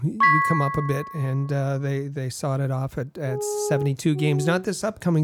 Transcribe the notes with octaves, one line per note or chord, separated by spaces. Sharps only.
C#6 G#6 B6
G#4
F#4